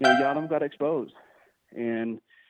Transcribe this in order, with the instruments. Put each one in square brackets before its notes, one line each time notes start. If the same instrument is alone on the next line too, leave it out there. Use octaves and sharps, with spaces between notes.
[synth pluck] E5 F5 G5 G6